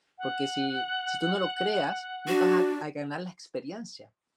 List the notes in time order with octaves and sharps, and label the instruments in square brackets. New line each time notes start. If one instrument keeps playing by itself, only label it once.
[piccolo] F#5
[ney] D4 [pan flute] F#4